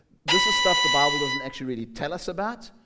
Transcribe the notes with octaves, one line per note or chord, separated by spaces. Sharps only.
B5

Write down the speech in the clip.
This is stuff the Bible doesn't actually really tell us about,